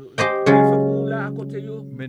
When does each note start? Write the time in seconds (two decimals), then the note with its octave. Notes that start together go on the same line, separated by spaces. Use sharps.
0.18 G4 C5 D#5 G5
0.46 C#3 F#3 G#3 F4